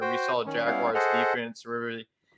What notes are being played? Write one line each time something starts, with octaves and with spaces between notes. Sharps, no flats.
F#4 C5 G5
D#3 C#4
G3 B3 C#4 E4 F5
G#4 A4 C5 D#5 F#5